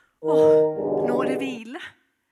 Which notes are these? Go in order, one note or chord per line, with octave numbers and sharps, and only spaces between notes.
D#3 A#4
B1 E2 G2 D3 E3 G#3